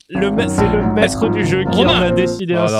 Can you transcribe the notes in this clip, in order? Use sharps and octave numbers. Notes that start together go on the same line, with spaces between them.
G#1
F#2 D#3
A#1
G#2 F#3
G#1
G#2 F3
F#1
F#2 F3 A#3 F4
A#1
A#2 F3 C4